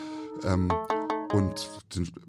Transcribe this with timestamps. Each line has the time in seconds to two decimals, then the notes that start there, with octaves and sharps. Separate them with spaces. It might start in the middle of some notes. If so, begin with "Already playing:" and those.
Already playing: D#4
0.10 A4
0.30 D#4
0.49 A4
0.70 A3 A4
0.89 A3 D#4
1.09 A3 C#5
1.29 G#3 C#5
1.50 D#4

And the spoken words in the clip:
Ähm, und den